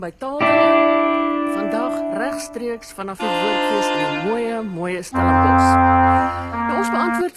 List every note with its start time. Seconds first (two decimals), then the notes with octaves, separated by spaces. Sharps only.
0.41 D4 E4 G4
3.20 D4 D#4 F4 C5
5.14 F2 C4
6.52 A#3